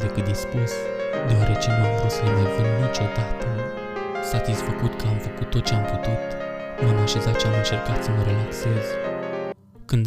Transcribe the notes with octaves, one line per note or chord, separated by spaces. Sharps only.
A#2 G3 C5
C#5
C5
A#4
C#5
C5
C#5
C3 D#3 G#3 D#5
D#5
F5
D#5
F5
A#4
G#4
C#3 G3 A#4
D#5
C#5
D#5
F5
F5
D#5
A#2 G#3 C5
C5
G#4
G4
F5
D#5
C3 F3 G#3
C#3 F3 G#3 F5
D#5
C#5
C#5
D#5
D#5
C#3 F3 G#3 G#4
G#4
A#4
C5
D#5
F5
C3 F3 G#3
C5
A#4
C5
C#5
C#5
C3 F3 G#3 D#5
C#5
G4